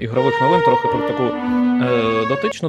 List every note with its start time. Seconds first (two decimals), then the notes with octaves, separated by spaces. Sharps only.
0.17 A#4
0.87 D4
1.38 B3
1.86 C#5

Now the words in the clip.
ігрових новин, трохи про таку е, дотичну